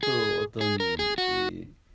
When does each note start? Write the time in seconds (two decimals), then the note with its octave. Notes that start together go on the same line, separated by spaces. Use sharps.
0.03 G#4
0.61 G#4
0.80 A#4
0.99 G#4
1.18 F#4